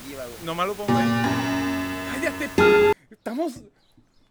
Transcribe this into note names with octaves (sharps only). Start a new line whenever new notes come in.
A#2
F#2
G#4 A5 F6